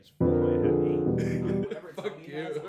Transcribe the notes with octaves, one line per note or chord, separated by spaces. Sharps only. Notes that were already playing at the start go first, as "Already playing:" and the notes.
F2 D3 F3 B4
A#4
B4
A4
F2 D3 F3 G#4
E2 B2 G3
G3